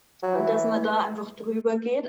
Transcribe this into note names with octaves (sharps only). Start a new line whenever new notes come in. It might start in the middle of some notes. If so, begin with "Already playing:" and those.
F#3
E3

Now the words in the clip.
und dass man da einfach drüber geht.